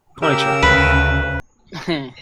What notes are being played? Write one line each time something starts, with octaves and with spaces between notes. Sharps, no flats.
C#3 G4 A#4 E6
D2 B4